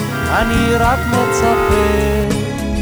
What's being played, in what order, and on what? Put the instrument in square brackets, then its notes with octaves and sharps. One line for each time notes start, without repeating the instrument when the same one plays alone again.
[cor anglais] G4 [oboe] F5
[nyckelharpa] A#3 A4 [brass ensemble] G4 [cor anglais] C5
[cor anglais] G#3